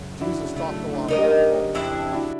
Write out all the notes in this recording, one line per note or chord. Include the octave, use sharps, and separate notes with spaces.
A3
D#4 A#4 D#5
F2 D4 E4